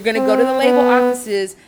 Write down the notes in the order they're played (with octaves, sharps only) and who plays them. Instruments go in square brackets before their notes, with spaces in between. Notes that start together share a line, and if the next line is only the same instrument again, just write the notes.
[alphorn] C4
B3